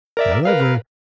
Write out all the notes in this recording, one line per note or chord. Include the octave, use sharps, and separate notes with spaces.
A#4 D5 E5
A#4 B4 F5